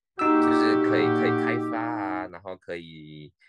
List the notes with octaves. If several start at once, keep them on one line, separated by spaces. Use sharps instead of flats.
A#2 D#4 F#4 G4 E6